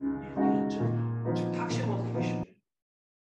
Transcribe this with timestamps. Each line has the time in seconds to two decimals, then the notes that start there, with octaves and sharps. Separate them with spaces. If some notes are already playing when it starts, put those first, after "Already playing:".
Already playing: C#2 G#3 D#4
0.35 C#3 G#3 D#4 F#4
0.80 A#2
1.25 F3 B3 D#4
1.70 A#2
2.14 F3 B3 D#4